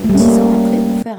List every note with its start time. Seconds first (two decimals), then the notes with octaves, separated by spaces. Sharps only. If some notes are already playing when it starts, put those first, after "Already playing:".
0.04 A3
0.10 G3
0.15 C#4
0.20 A#3